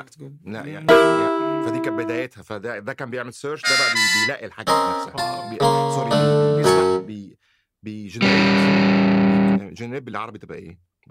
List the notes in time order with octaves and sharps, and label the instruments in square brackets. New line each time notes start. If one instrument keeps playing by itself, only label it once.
[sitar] E4 [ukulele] G4 A#4 E5
[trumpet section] B3 C4 D#5 F5
F4 A5 B5
[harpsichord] C4 C#4 A#4 D#5 C6
F4 A5
C#3 A#3 C6
D3 A3 D4
F#2 F#3 C#4 C#5 A5 C#6
[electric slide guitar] G3 C#4